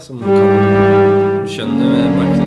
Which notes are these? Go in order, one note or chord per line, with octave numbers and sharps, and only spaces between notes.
G#2 E3 G3
D2 D3 F#3 A#3 C#4